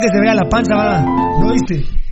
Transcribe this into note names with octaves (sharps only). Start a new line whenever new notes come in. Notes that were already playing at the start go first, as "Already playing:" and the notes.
Already playing: E5
C3 F3
F2
C3 F3
F2 G5
F5
G5
C3 F3
B5
F2 A5
C3 F3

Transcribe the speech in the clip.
que se vea la panza, va. ¿No viste?